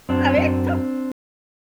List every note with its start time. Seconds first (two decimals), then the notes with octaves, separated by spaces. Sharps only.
0.09 F#2 C4 D4
0.37 F#2